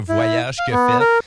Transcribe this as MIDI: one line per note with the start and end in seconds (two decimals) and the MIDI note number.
0.09 0.39 64
0.59 0.67 77
0.72 0.97 59
1.00 1.18 70